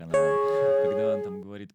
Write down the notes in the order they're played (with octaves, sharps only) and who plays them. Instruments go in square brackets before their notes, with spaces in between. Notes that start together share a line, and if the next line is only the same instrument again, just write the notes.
[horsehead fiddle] G#4 [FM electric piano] C#5